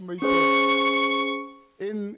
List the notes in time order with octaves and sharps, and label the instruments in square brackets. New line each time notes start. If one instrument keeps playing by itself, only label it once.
[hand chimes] C#4 G#4 C5 [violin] C#6